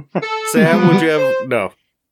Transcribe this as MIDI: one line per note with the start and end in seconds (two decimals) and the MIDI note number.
0.22 0.51 69
0.66 1.02 59
1.18 1.41 72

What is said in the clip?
Sam, would you have. No.